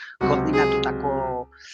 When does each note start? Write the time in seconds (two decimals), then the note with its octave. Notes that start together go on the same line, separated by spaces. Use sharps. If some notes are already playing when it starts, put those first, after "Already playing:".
0.21 C#2 C3 F#3 C4 F#4
0.53 G#4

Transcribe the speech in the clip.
koordinatutako